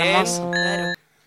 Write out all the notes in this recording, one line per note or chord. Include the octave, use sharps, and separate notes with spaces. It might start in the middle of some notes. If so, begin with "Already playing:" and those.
F3
G#6 A6